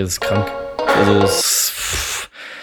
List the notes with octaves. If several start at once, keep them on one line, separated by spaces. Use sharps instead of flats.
A#3 C#5
C#4
D#4 B4
C#4 C#5
A#3 B4
G#3 A#4
F3 B4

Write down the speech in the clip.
das ist krank. Also, das ist, pff,